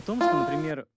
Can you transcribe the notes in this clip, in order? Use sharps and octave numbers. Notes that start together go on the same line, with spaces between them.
F4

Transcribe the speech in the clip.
в том, что, например,